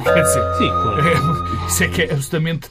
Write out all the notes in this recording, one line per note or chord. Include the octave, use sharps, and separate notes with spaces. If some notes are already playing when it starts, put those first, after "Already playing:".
F2 B4 C#5 D#5 D#6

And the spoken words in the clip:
Quer dizer, Sim, claro. é, isso é que é absolutamente